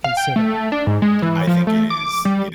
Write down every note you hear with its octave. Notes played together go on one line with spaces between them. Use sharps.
F5
G5
A3
D4
G#2
G#3
E3
F3
A3
D6
G3